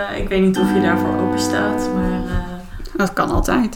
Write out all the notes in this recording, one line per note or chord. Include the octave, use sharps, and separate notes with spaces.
B1 G2 B3 A5 G6